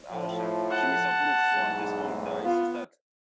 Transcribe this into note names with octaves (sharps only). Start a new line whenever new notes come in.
A2 F3
F#5 A5
B1 E2 G#2
B3 F4